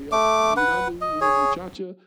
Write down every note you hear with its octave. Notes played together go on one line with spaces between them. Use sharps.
A3 D6
B4 F#5
D#5
G#4 C#5